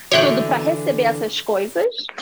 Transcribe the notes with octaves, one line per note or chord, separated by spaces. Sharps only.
D3 E3 F#4 C#5 E5 G5 F#6